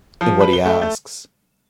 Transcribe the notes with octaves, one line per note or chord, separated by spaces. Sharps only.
F3
B4
G7
A3
A3